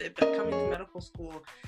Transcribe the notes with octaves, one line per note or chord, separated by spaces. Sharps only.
C#4 A#4 D#5
F2
G#4 C#5